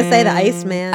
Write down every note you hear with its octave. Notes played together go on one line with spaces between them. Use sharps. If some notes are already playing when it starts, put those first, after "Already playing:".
Already playing: F3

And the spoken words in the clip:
to say the Iceman.